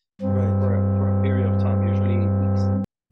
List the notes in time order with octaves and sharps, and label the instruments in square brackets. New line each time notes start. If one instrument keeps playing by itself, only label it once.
[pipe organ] G2 C4